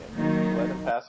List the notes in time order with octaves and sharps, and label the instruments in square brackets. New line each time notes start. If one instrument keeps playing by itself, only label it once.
[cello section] D#3 F#3 A#3 D#4